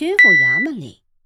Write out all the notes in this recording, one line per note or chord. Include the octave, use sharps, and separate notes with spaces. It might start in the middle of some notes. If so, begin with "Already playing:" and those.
B6